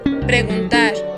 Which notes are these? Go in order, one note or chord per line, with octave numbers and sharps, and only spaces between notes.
C#4
C2
F#3
D4